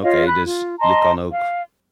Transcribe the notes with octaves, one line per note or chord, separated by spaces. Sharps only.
F4 C#5 D#5 F5
B5 F#6
F4
D#5 A5 A#5 C6
F5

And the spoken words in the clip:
oké, dus je kan ook